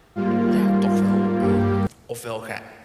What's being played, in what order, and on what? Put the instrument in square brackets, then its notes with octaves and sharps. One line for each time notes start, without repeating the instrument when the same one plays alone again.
[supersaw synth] G#2 G3 A#3 F4
G2 G3 A#3 G4